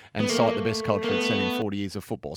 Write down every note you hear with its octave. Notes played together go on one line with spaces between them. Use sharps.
B3
A3 A#3
A#3
B3